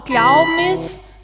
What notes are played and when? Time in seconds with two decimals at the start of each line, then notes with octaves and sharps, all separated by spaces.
0.11 C3 E3 B5
0.56 C3 E3